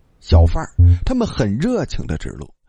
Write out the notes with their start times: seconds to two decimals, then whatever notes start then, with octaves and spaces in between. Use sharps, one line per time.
0.32 E2
0.78 F2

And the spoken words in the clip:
小贩他们很热情的指路。